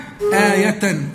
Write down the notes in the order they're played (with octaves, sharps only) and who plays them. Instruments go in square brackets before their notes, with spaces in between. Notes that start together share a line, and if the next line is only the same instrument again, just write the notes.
[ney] G#4
[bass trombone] F#3 [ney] A4
[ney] G#4